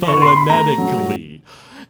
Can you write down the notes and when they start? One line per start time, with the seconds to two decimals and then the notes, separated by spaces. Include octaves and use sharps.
0.08 C#6
0.22 C6
0.36 B5
0.50 A3 A#5
0.78 F#3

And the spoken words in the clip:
phonetically